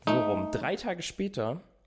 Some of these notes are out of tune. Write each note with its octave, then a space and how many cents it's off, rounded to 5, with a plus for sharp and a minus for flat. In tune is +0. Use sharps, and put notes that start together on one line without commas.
A3 -10 D#4 +0